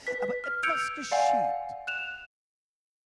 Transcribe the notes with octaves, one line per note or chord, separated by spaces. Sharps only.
B4 B6
F6
E6 G6 G#6 C#7 D7 F7
D5 F5 F#5 G#5
F#6 E7 F7